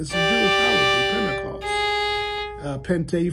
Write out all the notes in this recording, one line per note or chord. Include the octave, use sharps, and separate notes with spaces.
G4 D5
G#4